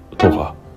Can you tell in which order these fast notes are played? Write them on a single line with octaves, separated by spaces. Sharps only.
F#4 A3 D#4